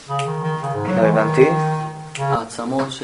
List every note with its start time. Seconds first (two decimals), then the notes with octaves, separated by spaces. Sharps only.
0.09 C#3
0.27 D#3
0.43 D#3
0.62 C#3
0.74 G#2
0.87 F#3
1.01 E3
1.13 D#3
2.19 C#3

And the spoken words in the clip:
לא הבנתי. העצמות ש...